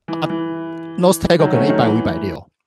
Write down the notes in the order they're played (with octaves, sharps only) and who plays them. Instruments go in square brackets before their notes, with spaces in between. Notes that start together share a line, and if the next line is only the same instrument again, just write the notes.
[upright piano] E3
E3
D#3 F#3
A3 C#4
D#3 F#3
E3